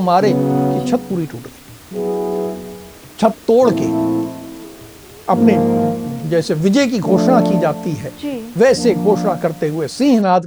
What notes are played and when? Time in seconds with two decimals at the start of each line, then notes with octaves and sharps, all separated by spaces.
0.20 C#3 F#3 B3
1.91 F#3 B3 E4 G#4
3.62 A#2 F3 A3 C4 E4
5.33 G#2 F3 A#3
7.04 F3 A3 D4
8.75 F3 A#3 D4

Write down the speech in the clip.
मारे कि छत पूरी टूट गई। छत तोड़ के अपने जैसे विजय की घोषणा की जाती है वैसे घोषणा करते हुए सिंहनाद